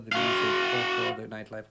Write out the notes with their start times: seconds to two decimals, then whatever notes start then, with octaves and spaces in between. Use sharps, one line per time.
0.12 F#4 F5